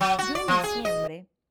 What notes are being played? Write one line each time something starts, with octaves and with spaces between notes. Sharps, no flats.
F#3
F#4
D5
F3
G#4
D#5